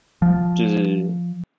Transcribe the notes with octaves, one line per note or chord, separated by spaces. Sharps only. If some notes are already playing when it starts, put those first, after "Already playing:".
F3